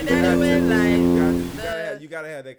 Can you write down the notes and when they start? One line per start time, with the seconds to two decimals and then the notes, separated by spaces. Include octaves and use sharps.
0.10 F2